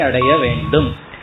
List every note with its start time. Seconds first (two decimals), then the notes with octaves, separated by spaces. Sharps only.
0.03 F1
0.22 C#6
0.44 F1 C#2 D#3
0.76 D2 G2 A#2